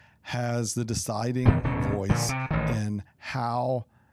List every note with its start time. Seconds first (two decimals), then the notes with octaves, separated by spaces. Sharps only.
1.46 F#2 D#3 F3 G3
1.64 D1 B2 D3 C#4
2.09 A#2 D3 F3
2.29 C3
2.51 A1 D#3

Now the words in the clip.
has the deciding voice in how